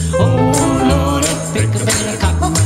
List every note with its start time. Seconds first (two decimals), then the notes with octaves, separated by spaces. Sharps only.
0.13 C5
0.37 A4
0.52 D4
0.61 E4
0.79 G4
0.86 E4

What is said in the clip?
Oh Lord, pick a bale of cotton.